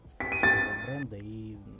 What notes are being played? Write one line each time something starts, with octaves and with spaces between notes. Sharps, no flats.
B6
D#7
A6